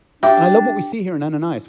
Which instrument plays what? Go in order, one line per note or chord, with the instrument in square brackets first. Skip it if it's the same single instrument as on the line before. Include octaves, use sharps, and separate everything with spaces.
[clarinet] D4 [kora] G4 [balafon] E5